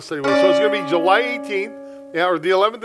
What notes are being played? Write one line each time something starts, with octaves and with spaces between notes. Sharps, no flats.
C#4 D5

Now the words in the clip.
study way. So it's going to be July 18th, yeah, or the 11th